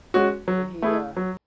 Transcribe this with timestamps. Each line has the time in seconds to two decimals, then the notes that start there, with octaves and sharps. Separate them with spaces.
0.14 G#3 C#4 F#4
0.48 F#3
0.82 A3 E4 G#4
1.17 F#3